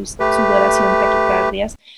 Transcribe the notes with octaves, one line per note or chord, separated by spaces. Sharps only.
A3 G4 B4